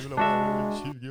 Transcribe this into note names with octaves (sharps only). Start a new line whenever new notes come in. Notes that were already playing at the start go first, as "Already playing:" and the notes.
G#3 D4 F#4 E5